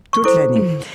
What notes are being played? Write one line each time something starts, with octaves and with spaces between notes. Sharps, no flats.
C#6
E4 A4 C5 D6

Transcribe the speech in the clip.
Toute l'année.